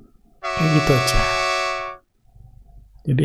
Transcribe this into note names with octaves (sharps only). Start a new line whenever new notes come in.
F#4 C#5 E5 C#6 D6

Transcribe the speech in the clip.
Kayak gitu aja. Jadi